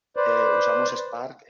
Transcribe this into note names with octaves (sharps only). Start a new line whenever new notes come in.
B4 C5 D5